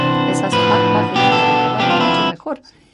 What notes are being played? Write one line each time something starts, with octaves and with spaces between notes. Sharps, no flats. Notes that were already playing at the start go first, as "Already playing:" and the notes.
Already playing: C3 E3 B3 D4 C5
A2 F3 B3 D4 B4
B2 B3 D4 G4
A4
C3 F3 B3 D4 G4
F4
E4